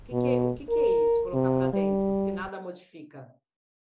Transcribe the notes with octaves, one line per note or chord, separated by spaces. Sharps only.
B2
A#4
C3
G3